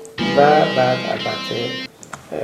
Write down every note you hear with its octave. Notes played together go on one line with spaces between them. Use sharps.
E3 F3 G3 B3 F4 B4
C4